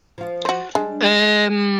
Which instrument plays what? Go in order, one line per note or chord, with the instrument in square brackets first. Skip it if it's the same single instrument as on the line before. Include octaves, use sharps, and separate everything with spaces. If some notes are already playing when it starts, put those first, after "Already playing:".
[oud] F3 F4
[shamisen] F#4 C5
[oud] G3 D4 [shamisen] G#3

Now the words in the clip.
Ε,